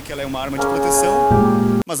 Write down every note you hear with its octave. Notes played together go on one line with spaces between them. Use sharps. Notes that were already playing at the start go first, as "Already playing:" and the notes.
C#3 A#3 C#4
G#5
A#2 G#3 G4